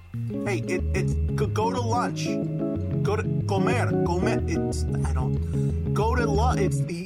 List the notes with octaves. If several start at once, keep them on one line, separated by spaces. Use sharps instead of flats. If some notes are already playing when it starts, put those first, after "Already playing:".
A#2
G#3 C#4
A#2
G#3 C#4
D#2
C#3 G#3
D#2
C#3 G#3
G#2
F#3 C#4
G#2
F#3 C#4
D#3
G#3 C#4 E4
D#3
G#3 C#4 E4
F#2
C#3 E3 G#3
F#2
C#3 E3 G#3
G#2
D#3 F#3 C#4 F#4
G#2
D#3 F#3 C#4 F#4
E2
B2 A#3 D#4 F#4
E2
B2 A#3 D#4 F#4
D#2
C#3 G#3
D#2
C#3 G#3
E2
C#3 G#3
E2
C#3 G#3
D#2
D#3 G#3 C#4
D#2
D#3 G#3 C#4
C#3